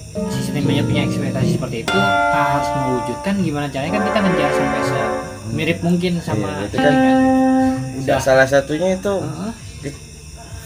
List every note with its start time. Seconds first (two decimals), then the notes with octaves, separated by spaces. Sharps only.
0.15 F#3 G#3 A4 D#5
0.33 C3
0.63 A#2 F3 D#4 A4 A#4
0.91 F#3 D#4 D5
1.40 B2 D#3 E3 G#3 F4
1.88 D4 F5
3.84 A3 C#4 F#4 C5 D5
6.78 C4